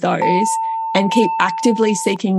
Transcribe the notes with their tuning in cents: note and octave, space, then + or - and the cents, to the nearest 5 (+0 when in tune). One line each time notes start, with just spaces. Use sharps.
A5 +35
A5 +35